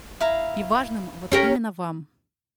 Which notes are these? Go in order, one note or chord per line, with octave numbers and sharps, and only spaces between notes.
E4 F5 A#5
C#4 G4 A#4